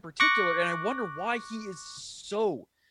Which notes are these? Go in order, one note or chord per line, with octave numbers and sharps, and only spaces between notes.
C#6 D6 F#6 A#6 C#7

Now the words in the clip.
particular, and I wonder why he is so